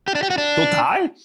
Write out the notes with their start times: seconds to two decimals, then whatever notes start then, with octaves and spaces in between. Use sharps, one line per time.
0.08 G4
0.15 D4
0.23 G4
0.30 F#4
0.38 D4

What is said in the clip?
Total.